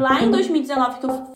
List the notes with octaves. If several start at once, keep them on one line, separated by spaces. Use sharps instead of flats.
C4
A#3
C4
C4
C4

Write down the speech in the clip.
lá em 2019 que eu